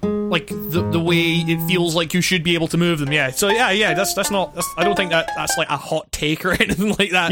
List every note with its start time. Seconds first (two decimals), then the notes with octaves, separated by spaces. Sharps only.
0.03 G#3
0.50 G#3
0.76 G#2
1.07 E3
3.07 C3
3.49 A5
3.88 F4
4.24 D4
4.60 C#6
4.82 F4
4.97 D4
5.13 E5
5.28 G#5
5.49 G5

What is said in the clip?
like the the way it feels like you should be able to move them. Yeah. So yeah, yeah. That's that's not. That's, I don't think that that's like a hot take or anything like that.